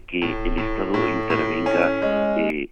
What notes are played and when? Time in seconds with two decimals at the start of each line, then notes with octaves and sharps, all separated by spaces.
0.22 A2
0.58 A2
0.94 A2
1.30 A2
1.66 C#4
2.02 G#3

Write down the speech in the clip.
que el Estado intervenga eh,